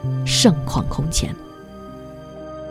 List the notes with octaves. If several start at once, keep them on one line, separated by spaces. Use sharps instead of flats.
C3